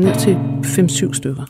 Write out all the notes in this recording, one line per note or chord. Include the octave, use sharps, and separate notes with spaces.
A#2 C#3 A3 D#5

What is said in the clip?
ned til 5-7 stykker.